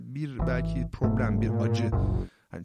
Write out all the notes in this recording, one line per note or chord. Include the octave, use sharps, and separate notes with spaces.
G#1 E3
F#1 G#2 A3
A#2
F#1 C2 F#2 A#2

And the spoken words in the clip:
bir belki problem bir acı. Hani